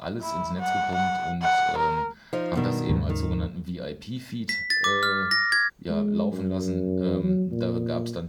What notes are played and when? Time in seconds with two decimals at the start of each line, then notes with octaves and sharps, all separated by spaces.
0.21 E4
0.59 F#5
0.95 F#5
1.43 F#5
1.78 A#4
2.33 F3 D#4 F4
2.54 G2 B2 D#3
2.89 D#2 G#2 C#3
3.09 D#3
4.49 B6
4.70 A6
4.84 D6
5.03 F6
5.31 A#6
5.52 G#6
5.90 G#3
6.32 F#2
7.23 F#3
7.52 A#2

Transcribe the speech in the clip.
alles ins Netz gepumpt und ähm, haben das eben als sogenannten VIP-Feed äh, ja, laufen lassen. Ähm, da gab es dann